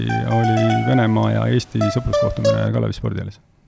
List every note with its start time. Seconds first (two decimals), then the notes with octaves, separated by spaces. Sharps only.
0.09 G5
0.31 G5
0.44 F#5
0.57 E5
0.70 F#5
1.81 E5
2.13 D5
2.45 C#5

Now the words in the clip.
oli Venemaa ja Eesti sõpruskohtumine Kalevi spordialis